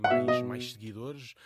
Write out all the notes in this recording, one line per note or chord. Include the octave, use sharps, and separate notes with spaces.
F#5
B2 E5
B2 D#5